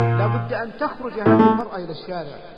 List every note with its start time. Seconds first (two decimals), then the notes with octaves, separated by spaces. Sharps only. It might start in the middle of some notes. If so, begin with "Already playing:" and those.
Already playing: A#2 A#3
1.26 A2 A3
1.39 A3